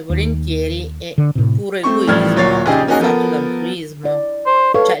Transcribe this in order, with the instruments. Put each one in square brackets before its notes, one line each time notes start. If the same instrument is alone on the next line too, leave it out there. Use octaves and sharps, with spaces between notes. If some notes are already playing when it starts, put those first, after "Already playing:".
[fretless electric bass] D#2
D3
A2 C3
[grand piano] A3 C4 C#6
A1 A2 F3 G3 F6 G#6
D1 A#2 F#3 C#5 A6 C7
A#1 C#3 D#4 G4 G#4
A#3 C#4 D#4 F#4 G#4 A#4
F3 B3 A4 A#4
[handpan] E4 D5
[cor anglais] C5
[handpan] A4 B4 F5 [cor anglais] C#5